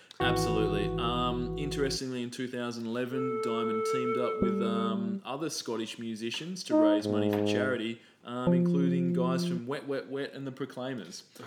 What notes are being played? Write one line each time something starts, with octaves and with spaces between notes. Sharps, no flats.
G#1 E3 F#4
A4
G3
D#4
G#2
F3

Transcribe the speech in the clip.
Absolutely. Um, interestingly, in 2011, Diamond teamed up with um, other Scottish musicians to raise money for charity, um, including guys from Wet, Wet, Wet and the Proclaimers.